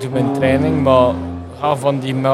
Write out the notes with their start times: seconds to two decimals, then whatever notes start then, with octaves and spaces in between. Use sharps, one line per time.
0.12 C#3
0.40 F2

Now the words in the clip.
doe mijn training, maar ja, van die